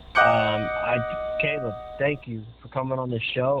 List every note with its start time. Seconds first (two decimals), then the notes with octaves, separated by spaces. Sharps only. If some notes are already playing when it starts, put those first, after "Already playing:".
0.15 D#5 F#5 D6 F#6 G6 C#7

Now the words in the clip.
um, I, Caleb, thank you for coming on the show.